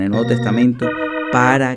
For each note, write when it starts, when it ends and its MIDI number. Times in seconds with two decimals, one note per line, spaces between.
0.13 0.63 47
0.13 0.63 58
0.13 0.63 94
0.82 1.56 63
0.82 1.56 71
0.82 1.56 75